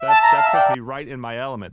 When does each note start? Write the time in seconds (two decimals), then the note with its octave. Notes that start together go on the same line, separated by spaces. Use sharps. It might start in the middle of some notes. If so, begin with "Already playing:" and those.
Already playing: E5
0.08 A5
0.23 A#5
0.36 F5 A5
0.45 E5
0.53 D5 G5